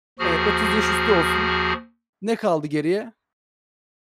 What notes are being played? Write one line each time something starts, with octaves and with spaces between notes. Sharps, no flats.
D#2 F3 F#4 G#4 F6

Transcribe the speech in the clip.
e, 30 yaş üstü olsun. Ne kaldı geriye?